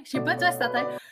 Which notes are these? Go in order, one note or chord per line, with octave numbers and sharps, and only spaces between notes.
B2 A3 D5
C#5
B4
D5